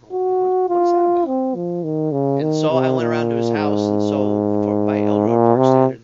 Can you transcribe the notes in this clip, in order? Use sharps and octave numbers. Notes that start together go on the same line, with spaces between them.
F#4
F4
C4
F3
D#3
C#3
D#3
C3
A#2
G#2
A#2
C3